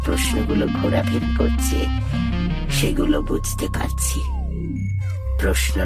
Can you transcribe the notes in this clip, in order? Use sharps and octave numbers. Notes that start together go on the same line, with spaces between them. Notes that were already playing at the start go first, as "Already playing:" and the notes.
C4
C4
A#3
G#3
A#3
C4
A#3
A#3
A#3
A#3
C4
A#3
F3
D#3
C#3